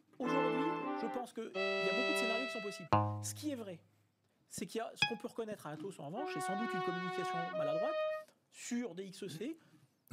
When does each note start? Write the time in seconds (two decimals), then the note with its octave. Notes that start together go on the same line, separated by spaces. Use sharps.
0.23 E3 D4 A4 A5 C6
0.83 C4 D4 G4
1.56 G3 E5
2.93 G#2
5.02 G#5
6.18 F#4
7.54 D#5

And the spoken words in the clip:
aujourd'hui, je pense qu'il y a beaucoup de scénarios qui sont possibles. Ce qui est vrai, c'est qu'il y a ce qu'on peut reconnaître à Atos en revanche, c'est sans doute une communication maladroite sur des XEC.